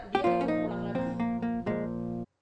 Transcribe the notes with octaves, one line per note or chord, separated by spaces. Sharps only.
G4
A#2 F3 F4
C#4
D#4
A#2 F3 C4
A#3
A#3
A#2 F3 G#3